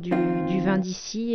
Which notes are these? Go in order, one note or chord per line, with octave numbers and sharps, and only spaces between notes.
D#3 C4 F4